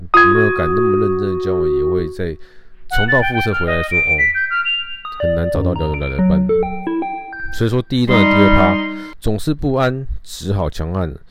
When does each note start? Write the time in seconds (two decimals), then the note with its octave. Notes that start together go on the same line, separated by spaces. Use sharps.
0.14 F4 D#6 G#6
0.34 F#4
2.91 F#5
3.08 A6
3.21 G5
3.34 G5
3.52 F6
3.66 D#5
3.91 D7
4.18 B6
4.35 G6
4.50 F6
4.65 F7
5.05 D#6
5.20 D5
5.55 F#2
5.76 A#5
5.94 D7
6.19 F#3
6.49 A4
6.63 G5
6.87 E4
7.02 G5
7.33 G6
8.09 G3 D#4 C6